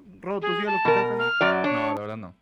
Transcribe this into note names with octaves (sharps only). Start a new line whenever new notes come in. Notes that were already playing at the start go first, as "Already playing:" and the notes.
G#4
A5
B2 A#4
F6
F#2 F#3 D5
D4 C#5